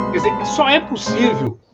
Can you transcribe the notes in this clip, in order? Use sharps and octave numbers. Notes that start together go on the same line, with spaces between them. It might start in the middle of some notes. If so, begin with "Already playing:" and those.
Already playing: C2 B2 G#3 B3 B5 C6
B5
A5
G#5
A1 A2 G#3 C5
A4